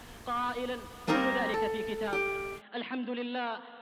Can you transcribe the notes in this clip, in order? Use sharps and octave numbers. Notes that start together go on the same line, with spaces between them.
G3 A#3 C4 D#4 A#4
A4
G4